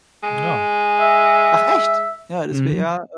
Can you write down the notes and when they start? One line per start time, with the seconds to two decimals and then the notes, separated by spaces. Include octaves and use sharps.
0.23 G#3
1.01 E5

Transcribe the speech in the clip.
Ja. Ach echt? Ja, das wäre ja